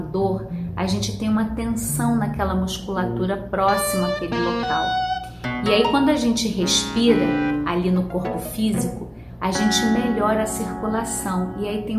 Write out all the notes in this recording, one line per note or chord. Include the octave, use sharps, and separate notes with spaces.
A2
F3
F#1
G#2
G2
G#3
C2
G#1
D3
D3
D#2
A#2
D5
A#3
F#5
B2
F#3
A#5
D#3 G#3 C#4
D3 C4 G4 B4
C4 C#5
F5
E3 A#3 B3 A4 C#5
D#5
C#7
C3 F3 F#3 A#3 B3
F#3 C#4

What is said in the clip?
dor, a gente tem uma tensão naquela musculatura próxima àquele local. E aí, quando a gente respira ali no corpo físico, a gente melhora a circulação e aí tem